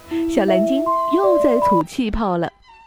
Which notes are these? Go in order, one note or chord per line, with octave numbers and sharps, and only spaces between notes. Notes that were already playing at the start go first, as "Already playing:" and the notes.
E4
E5
C6
D5
B5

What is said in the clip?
小蓝鲸又在吐气泡了，